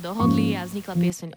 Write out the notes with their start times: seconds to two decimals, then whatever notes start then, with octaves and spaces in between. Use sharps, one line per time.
0.20 G#2 F3 A#3 C#4 C#6
0.95 F3